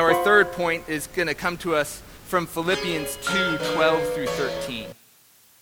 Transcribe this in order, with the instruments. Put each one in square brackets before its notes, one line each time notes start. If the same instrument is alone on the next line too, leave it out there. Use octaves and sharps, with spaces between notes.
[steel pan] F4 C5 F#5 B5 C#6
[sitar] G3 C#4 G#4
[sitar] C#3 F3 A4 [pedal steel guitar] F6
[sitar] D3 F3 A#3 [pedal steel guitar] B4
[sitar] E2 A3 C#5